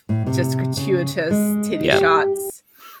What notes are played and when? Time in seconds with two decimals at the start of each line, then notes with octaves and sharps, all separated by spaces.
0.09 A2
0.26 C3
0.77 C#3
1.31 G#3
1.72 D#4
1.93 G4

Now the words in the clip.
just gratuitous titty Yeah. shots.